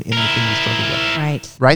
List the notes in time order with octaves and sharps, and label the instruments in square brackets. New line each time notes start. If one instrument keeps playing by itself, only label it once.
[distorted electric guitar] E4 A#4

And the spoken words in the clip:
in the thing you struggle with Right. right?